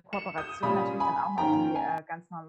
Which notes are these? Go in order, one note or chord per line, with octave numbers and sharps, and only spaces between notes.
C#7 E7
D#6 G6
A#2 G3 C#4 B5 D#6
G#5 B5
G#2 D#3 A#3 C#4 G5 A#5
G#5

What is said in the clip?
Kooperation natürlich dann auch noch die äh, ganz,